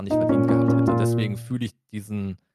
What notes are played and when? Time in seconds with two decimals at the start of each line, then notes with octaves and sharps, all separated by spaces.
0.10 A#2 D#4
0.29 A#2 C#4
0.49 A#2 C#4
0.68 A#2 C#4
0.88 A#2 F4